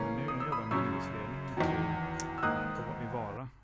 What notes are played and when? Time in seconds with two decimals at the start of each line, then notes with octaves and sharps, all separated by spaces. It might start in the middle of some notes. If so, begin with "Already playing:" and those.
Already playing: C#3 E3 A#3 C#4 A#5
0.28 D#6
0.40 E6
0.52 B5 D#6
0.71 F#2 C#3 F#3 C#4 C#6 E6
1.57 E2 D#3 F#3
2.38 E6
2.43 G#2 D#3 A#3 D#6 F#6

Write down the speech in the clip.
med nu. Nu jobbar jag med hembygdsförening ute i, på, i Vara.